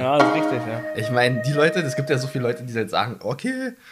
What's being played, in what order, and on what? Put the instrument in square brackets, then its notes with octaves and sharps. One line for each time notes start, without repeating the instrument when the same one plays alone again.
[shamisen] G#3 D#4 F5 [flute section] D#5